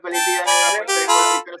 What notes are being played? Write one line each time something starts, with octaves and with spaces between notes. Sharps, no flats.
G5 A5
D5 G#5 B5
G4
F4 A4 B5